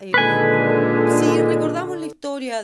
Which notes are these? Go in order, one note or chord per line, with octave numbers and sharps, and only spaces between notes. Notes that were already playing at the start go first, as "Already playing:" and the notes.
A#2 D3 D#3 G#3 B4 G#5